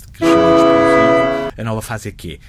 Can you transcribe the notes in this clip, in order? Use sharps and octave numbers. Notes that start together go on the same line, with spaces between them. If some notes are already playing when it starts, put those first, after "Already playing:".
C#3 E3 B3 E4